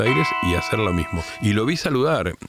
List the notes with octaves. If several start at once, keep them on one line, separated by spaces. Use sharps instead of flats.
E4 F#5 C6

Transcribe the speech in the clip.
Aires y hacer lo mismo. Y lo vi saludar